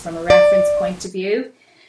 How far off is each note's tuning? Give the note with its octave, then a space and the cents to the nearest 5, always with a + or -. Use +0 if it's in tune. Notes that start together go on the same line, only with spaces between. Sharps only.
D5 +10